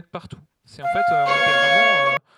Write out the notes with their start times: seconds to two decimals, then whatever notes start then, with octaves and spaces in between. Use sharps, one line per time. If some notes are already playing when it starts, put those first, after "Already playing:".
0.83 F5
1.26 C#5